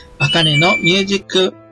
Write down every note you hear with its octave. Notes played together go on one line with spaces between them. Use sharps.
E7
F#7
G7
F#7
D7